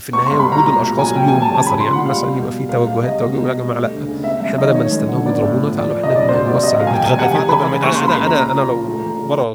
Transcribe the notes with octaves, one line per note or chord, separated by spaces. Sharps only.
B3 C#6
C2 C6
B5
B2 A#5
A#2 A#5
A#2 A#5
F#3 G#5
A#3 G5
G#5
E2
A5
C#3
A5
A#2 B5
A#2 C6
F#5
G3 F5
B2
B2
G3
G#3 F5
C2 F5
C3 D#5
B2
B2
G3
A3
D2
C#3
B3 E5
F#2 E5
D#3 D#5
A3 C#5
F#2
D3
B3 D5
A2
F3
F2 D5
F2
D#5
C#3 D5
B2 C5
B2 D5
F#3 D#5
G#3 F5
G#5
E2 G5
G#5
C3
F#5
E2 G#5
E2 B5
C#3
A#3 C#6
C#2 C6
B5
C#3 A#5
A#2 A#5
A#2
F3
A3
E2
C#3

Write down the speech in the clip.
في النهاية وجود الأشخاص ليهم أثر يعني مثلا يبقى في توجهات توجه يقول يا جماعة لأ إحنا بدل ما نستناهم يضربونا تعالوا إحنا نوسع المنطقة. نتغدى فيهم قبل ما يتعشوا أنا. أنا أنا لو برا